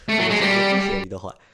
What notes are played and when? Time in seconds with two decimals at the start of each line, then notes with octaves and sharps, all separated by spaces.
0.09 A3
0.19 F#3
0.30 G#3
0.41 G3